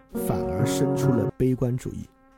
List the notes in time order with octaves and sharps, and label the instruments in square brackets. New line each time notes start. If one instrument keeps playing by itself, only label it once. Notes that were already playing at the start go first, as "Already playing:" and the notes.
[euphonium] F#3 [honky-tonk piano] A#3
[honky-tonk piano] C#3
C#3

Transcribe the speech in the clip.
反而生出了悲观主义，